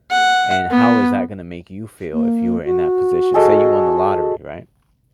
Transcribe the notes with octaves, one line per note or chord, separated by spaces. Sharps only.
F#5
B3
A#3
F#4
G#4 A4 D#5